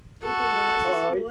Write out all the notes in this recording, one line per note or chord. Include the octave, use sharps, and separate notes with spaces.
F#4 A4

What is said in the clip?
Ituro sa oo, school.